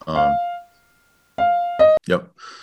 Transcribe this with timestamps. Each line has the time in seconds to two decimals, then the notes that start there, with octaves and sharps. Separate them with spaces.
0.16 F5
1.38 F5
1.79 D#5